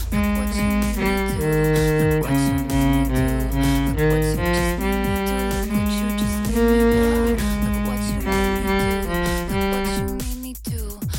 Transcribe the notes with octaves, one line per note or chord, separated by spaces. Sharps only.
G#3
G#3
G3
D#3
C#3
C#3
C3
C#3
D#3
F3
G3
G#3
A#3
G#3
G3
G3
F3
G3